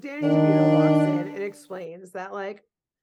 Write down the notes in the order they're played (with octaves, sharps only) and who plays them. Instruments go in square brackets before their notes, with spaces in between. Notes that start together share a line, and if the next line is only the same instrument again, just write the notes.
[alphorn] D#3 [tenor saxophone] D4